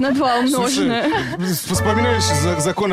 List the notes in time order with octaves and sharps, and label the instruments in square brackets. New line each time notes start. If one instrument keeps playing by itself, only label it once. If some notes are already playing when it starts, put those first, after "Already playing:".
[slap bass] F#2 A3 A#3 [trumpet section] A4 [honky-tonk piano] C#5 D6 A6
[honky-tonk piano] D5 A5 B6